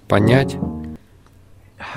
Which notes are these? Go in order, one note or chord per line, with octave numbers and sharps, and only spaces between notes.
F2 C#3 F#3
D#2